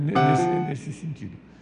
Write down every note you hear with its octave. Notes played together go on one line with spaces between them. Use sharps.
C3 F#5
F3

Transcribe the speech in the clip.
nesse, nesse sentido.